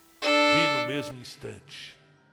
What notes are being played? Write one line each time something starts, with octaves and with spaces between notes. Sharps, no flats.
D4 A4